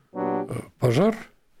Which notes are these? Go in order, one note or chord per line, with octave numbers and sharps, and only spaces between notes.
A#2 F#3 B3 D4 G4